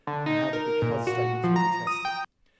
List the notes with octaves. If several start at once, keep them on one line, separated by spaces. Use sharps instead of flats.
D3
D#4
A#4
A#2
F#4
F3
A#5
D#6
G5